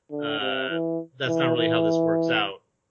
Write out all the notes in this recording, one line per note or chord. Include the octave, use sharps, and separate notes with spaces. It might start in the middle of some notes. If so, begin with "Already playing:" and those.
D3
C3
E3
E3
E3